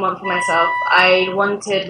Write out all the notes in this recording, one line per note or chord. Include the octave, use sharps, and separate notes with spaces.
B5